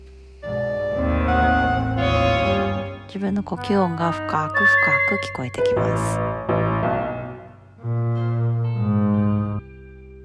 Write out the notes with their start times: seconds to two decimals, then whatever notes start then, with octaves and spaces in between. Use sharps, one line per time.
0.43 G#2 B2 D5
0.94 A1 D#2 D#3 C4
1.28 F#5
1.98 D#2 F4 C#5 D#6
2.38 G1 G3 C#4
3.56 B3
3.98 D#4
4.55 C#5 A6
4.77 C7
5.58 B4
5.77 A1
6.49 A1
6.83 B1
7.81 A#2
8.77 G#2